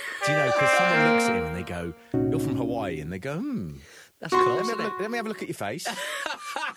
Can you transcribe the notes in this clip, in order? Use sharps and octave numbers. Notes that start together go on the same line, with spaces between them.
G4 D5
C4
A#3
C2 A#2 C#4 D#4 F#4
F#4 C6 C#6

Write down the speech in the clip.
Do you know? Because someone looks at him and they go, "You're from Hawaii," and they go, "Hmm." That's close. Let me, have a look, let me have a look at your face.